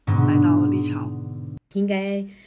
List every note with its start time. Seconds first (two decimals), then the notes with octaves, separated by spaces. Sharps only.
0.07 G#2 B2 D3